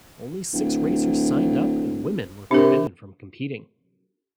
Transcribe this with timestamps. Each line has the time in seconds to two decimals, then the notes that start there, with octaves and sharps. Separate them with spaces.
0.53 D1
2.51 C3 D4 A#4